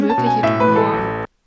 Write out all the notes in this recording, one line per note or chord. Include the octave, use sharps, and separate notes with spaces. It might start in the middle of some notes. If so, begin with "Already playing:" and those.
Already playing: C#4
A5
B2
G#5
A2 E5
B4
E3
A4
A1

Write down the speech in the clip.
mögliche, Tumor und